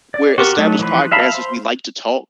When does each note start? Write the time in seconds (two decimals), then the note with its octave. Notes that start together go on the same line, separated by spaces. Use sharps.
0.14 D5
0.38 F#4 G4 A#4 C#6
0.57 F#3 A3 D#4
0.79 E3 F3 B4
1.12 E5 F5 A5 B5
1.34 C5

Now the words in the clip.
We're established podcasters. We like to talk